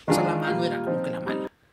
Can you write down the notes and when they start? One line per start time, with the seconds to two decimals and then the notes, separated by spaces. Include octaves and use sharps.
0.08 D#3 G#3 D4 F4
0.47 A#2 G3 A#3 F4
0.86 F3 C4 D#4
1.26 G3 C4 D#4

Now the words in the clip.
O sea, la mano era como que la mala.